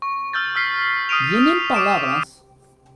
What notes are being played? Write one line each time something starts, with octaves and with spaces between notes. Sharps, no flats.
C#6
E6 F6 G6 A6
E6 F6 B6 C7
D#6 F6 D7 D#7 F7
D6 D7 E7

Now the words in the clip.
Vienen palabras,